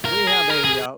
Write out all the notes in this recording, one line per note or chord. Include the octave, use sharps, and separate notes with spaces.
A#4
G#4
A#4
G#4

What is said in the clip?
we have a uh,